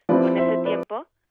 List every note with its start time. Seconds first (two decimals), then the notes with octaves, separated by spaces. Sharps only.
0.09 F3 C4 E4 B4 D5
0.37 C5 E5
0.65 B4 D5